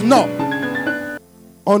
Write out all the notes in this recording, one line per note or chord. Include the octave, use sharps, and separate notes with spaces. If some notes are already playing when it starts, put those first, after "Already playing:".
Already playing: B2 F#3 G#3
D4
C#3 A5
G#6
B3 G#6
A6
D4 F#6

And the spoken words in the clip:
Non. On